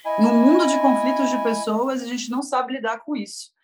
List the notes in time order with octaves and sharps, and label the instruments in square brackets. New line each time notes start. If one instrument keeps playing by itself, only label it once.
[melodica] E4 G#5 [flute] D#5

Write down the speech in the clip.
em um mundo de conflitos de pessoas a gente não sabe lidar com isso.